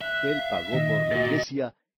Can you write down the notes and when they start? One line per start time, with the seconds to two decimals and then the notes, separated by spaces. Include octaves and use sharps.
0.01 E5 F#6
0.33 F5
0.72 A#2 D#3 D#5
1.11 A#2 F#4 A6